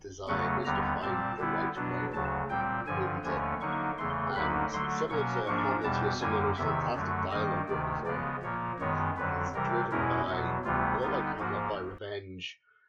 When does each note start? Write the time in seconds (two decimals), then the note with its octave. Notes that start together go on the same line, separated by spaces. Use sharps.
0.28 E2 C#3 F#3 A3 C#4 F#5
0.64 D#2 D3 G3 B3 A#5
1.02 A#2 G3 C4 A5
1.39 D3 G3 B3 E4
1.76 B2 F#3 B3 D4
2.13 D2 C#3 F#3 A5
2.50 A#2 G3 C4 G5
2.87 G2 D3 F3 G#5
3.25 D#2 D3 F3 A3 C#4 G#5
3.61 D3 F#3 A#3 D#4 C#6
3.98 E2 C#3 E3 A3 C6
4.35 D2 D3 F#3 A#3 D#4 B5
4.73 D3 F#3 A3 C6
5.09 B2 F#3 A#3 C#4 C#6
5.46 G#2 F3 A#3 D4 C#6
5.83 E2 B2 G3 A5
6.21 F#2 D3 G3 A#3 G#5
6.58 E2 C3 D#3 E5
6.94 F#2 D3 F#3 A3
7.31 G2 D#3 G3 A#3 D#5
7.69 D2 C3 D#3 D5
8.06 C#3 F3 G#3 B3 D5
8.43 A#2 F3 A#3 C#5
8.80 F#2 D#3 G#3 B3 C#5
9.17 F2 D3 F#3 B4
9.54 C3 E3 G3 A#4
9.91 E2 B2 G#3 C#4 E4 A#4
10.29 E2 B2 F#3
10.65 D2 C3 E3 G3 B3 F4
11.02 D3 G3 B3 D#4 F4
11.40 G#2 F3 A#3 F#4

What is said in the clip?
desire is to find the white whale, Moby Dick, and similar to Hamlet, he has some of the most fantastic dialogue written for him. Uh, he's driven by a lot like Hamlet by revenge,